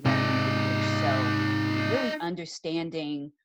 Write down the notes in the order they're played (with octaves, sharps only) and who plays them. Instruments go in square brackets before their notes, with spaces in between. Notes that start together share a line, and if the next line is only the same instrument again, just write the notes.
[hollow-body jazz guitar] G#2 C3 [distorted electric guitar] D#4 D5